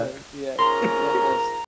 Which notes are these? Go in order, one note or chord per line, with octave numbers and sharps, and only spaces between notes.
G#2 C#4 F4 A#4 A#5 C6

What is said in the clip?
Uh, yeah, love this.